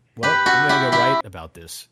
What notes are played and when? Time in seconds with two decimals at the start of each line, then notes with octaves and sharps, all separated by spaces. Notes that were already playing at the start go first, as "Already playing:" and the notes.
0.23 G4 B4
0.46 F#4 A4
0.69 E4 G4
0.92 E4 G4